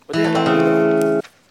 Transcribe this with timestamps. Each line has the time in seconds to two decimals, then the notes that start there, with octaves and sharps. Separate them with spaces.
0.13 E3
0.24 A3
0.35 C4
0.46 C#3